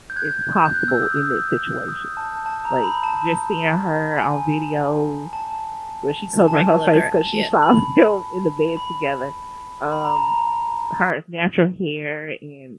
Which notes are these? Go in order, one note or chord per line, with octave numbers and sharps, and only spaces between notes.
G6
F#6 G#6
G6
F#6
E6
D#6
E6
D#6
A5
A5
A#5
B5
A5
G#5
A5
G#5
A5
B5
B5
B5
A#5
A5
A#5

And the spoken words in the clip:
it's possible in this situation. Like just seeing her on videos where she covered her face because she yeah. saw them in the bed together. Um, her natural hair and